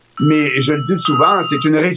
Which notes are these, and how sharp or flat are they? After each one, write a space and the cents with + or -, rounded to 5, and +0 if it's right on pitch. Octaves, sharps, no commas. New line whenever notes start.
E6 +5
D#6 +20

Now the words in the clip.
mais je le dis souvent, c'est une